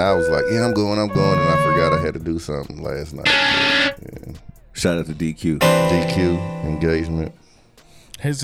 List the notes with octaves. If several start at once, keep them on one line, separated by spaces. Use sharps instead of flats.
B4
D3 E3 A#3 C#5
C#4 D4
E3 C4 D4 G4 B4 C5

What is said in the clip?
I was like, "Yeah, I'm going, I'm going," and I forgot I had to do something last night. But yeah. shout out to DQ. DQ engagement, His